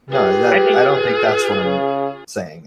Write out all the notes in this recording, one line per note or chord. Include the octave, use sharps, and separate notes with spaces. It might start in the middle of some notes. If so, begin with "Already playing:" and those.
F4 G4 G#4 B4
C#3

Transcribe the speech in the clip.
No, that I I, don't think that's what I'm saying.